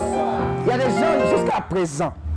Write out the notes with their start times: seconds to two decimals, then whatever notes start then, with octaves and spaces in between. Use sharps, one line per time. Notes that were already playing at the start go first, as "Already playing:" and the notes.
Already playing: A#2 G3 G#5
0.13 G5
0.38 C3 F3
0.83 A#2 G3 G#5
0.96 F5
1.07 D#5
1.19 C5
1.31 A#2 F3 A#4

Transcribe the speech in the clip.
Il y a des gens jusqu'à présent